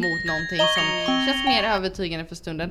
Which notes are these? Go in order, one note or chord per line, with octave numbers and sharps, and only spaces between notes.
A#6
G#6 A#6
D#5 A#5 C#6 D#6 G7
A#6 C#7 F7
C4 C#6
G5